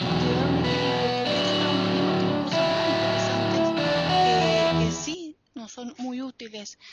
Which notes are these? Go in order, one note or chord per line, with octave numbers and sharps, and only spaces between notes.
E2 B2 F#3
B3 B4
A2 F#3 D4 D5
A2 F#3 E4 E5
E2 E3 D4 D5
F#4 F#5
E4 E5